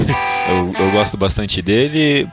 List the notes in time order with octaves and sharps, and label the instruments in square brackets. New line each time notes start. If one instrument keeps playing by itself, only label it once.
[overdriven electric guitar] B3 G4
A3 G4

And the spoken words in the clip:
eu, eu gosto bastante dele.